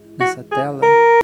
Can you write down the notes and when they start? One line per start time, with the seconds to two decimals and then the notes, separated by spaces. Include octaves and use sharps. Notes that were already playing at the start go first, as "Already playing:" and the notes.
0.20 F#4
0.52 G#4
0.83 A#4